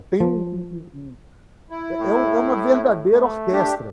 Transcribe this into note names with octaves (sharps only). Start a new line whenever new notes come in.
F3
E4
A2
A3
D4 G4